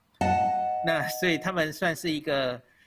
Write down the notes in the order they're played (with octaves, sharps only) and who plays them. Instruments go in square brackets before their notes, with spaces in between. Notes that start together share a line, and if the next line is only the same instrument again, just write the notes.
[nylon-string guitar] D#5 F#5 A5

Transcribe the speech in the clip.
嗯哼，那所以他们算是一个